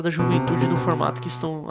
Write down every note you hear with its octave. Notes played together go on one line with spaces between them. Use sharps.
B2
C3
B2
C3
B2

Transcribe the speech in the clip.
da juventude no formato que estão